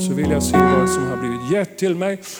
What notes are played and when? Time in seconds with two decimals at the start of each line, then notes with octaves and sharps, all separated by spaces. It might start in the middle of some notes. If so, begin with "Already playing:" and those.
Already playing: F#3
0.23 E2
0.54 F#3 F#4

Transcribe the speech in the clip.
Så vill jag se vad som har blivit gett till mig